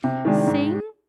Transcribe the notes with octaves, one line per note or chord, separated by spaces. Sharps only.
C3
D#3 G#3 D4
G#2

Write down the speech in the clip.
sem